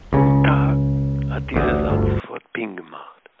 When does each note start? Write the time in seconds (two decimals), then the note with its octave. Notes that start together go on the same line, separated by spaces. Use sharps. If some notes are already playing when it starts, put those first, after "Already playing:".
0.13 C#2 C#3
1.54 A1 D2
1.90 G1 D2